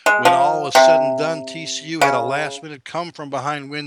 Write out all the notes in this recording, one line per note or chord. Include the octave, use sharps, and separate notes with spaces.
G#3
F3
C3
C#3